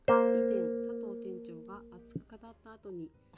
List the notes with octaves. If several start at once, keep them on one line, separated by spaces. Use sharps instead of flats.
A#3 C5